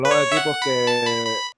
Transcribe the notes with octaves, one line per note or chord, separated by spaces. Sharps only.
B4
C#5
E5
F#5
B5
A5
B5
B5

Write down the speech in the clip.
los equipos que